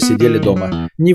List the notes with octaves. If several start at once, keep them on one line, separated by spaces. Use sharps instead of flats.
B3
D#3
B1
F#3
E2